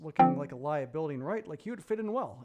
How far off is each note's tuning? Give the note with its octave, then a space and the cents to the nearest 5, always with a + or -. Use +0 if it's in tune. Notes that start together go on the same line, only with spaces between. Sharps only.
F3 +0 C4 +0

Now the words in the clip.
looking like a liability and right, like he would fit in well.